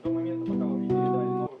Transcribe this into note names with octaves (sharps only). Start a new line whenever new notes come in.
B2 E4
G3 B3
C3 F#4